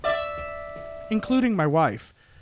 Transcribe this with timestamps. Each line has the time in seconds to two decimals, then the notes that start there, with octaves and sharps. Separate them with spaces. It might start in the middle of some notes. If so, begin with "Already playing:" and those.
0.04 D5 E5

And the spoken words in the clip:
including my wife,